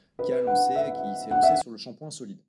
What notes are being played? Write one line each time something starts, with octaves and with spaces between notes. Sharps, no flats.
B4
F#5
E5
F#5
E5